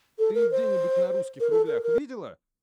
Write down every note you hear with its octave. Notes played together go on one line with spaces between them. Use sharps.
A4
A#4
C5
A#4
A4
A#4
A#4